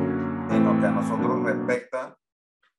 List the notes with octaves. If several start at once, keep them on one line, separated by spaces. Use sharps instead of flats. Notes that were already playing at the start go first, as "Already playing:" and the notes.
Already playing: F#2 D3 F#3 A#3 C#4
A2 E3 A3 C4
B2 F#3 A#3 D4